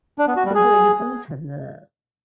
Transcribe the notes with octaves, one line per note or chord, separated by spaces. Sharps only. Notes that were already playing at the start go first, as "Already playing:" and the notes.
D4
B3
F#4
G3
G#4